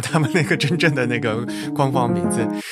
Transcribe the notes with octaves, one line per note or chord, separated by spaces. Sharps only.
D3
D#4
G3
A#3
D3
D#4
D3
D3
G#3
D#4
D3
D3
F3
F3
G#3
D#4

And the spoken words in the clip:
他们那个真正的那个官方名字。